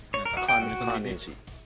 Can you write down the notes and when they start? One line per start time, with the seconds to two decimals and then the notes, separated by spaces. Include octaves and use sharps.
0.14 C#5
0.25 A#4
0.37 F#4
0.48 G5
0.60 F#4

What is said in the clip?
なんかカーネカーネージ。